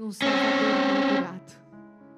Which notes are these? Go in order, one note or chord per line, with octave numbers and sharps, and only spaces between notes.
C4 C#4